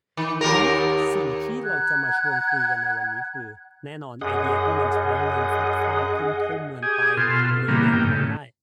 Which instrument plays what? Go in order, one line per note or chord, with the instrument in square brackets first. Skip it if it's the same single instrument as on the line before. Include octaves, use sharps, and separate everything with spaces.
[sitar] D#3
D#2 G4 A#4
[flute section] F#5 A#5 F#6 G#6
[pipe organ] F#2 [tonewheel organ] G#4 D#5 F#5
[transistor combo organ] G4 G#4 G#5 D#6
B2 F4 A4 C6
A#2 C#3 E3 G3 A#3 B3
G2 D#3 A#3 G5
A2 C#3